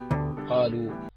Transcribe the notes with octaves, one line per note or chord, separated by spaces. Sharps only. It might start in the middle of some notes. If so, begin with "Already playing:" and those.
Already playing: B2 B3 G4
D2 D3
D3 G3 D4 A4
A2 E3 G3 B3 G4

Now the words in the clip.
قالوا